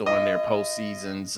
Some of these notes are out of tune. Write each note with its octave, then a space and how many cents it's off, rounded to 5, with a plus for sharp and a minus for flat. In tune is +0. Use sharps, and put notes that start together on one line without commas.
E4 +40 D#5 -15